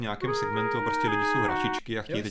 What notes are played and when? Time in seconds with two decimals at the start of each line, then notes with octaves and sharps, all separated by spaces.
0.22 F#4
0.28 G#4 A#4
0.54 G#4
0.81 D#4
1.08 G#4
1.48 F#4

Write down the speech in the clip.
nějakém segmentu a prostě lidi jsou hračičky a chtějí Jasně.